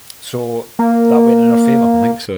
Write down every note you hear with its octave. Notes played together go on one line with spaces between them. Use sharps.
A#3